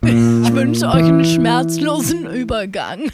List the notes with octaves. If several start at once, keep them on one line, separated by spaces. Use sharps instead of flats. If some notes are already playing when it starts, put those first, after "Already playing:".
A#2
E3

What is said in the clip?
Ich wünsche euch einen schmerzlosen Übergang.